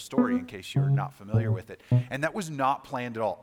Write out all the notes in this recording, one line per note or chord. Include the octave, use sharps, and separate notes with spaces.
B3
C#3
A2
B2